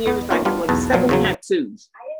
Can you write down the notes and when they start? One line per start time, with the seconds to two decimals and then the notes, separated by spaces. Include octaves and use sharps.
0.06 E2 B3
0.31 A#3 B3 C#4 D#4 F4
0.45 G3 B3 D4 F4
0.69 B1 E2 B4 A5
0.93 A#2 F3 F#3
1.09 E2 C#3 F#3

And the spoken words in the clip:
years, I had like seven tattoos.